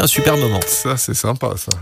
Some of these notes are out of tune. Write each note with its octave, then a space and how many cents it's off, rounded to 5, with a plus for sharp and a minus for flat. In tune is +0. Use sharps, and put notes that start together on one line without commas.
A4 -10 D#5 +0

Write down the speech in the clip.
un super moment. Ça, c'est sympa, ça.